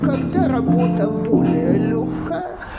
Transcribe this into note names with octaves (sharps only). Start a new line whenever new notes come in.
F2 C3 E3 A3 D4
F2 C3 E3 A3 D4
D3 F3 A3
D3 F3 A3
C#2 C3 F3 A#3 D#4
C#2 C3 F3 A#3 D#4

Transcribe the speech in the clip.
когда работа более легкая,